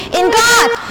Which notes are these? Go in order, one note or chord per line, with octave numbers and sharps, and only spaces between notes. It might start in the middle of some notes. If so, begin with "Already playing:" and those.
A#4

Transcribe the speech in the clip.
in God.